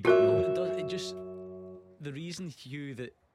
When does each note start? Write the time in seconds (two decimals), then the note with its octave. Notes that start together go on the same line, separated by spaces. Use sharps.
0.05 F#2 F4 F#4 A#4 E5